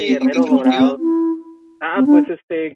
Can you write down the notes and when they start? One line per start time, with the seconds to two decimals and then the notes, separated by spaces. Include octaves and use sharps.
0.08 C4
0.22 C4
0.36 C4
0.50 C4
0.65 C4
0.78 C4
1.00 E4
1.97 C4
2.06 D4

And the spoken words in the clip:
¿Y guerrero dorado. Ah, pues este,